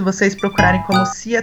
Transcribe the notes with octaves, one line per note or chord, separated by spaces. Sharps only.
D6
G1 G#2 E5 G#5 B5 C7
A#2 F#3 A#3 G5 D#6 F#6